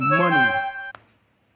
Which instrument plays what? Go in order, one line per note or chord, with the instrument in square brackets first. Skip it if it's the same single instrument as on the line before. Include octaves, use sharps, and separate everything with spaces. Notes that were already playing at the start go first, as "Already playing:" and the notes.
[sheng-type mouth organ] E6
C#5
C6
G5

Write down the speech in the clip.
money.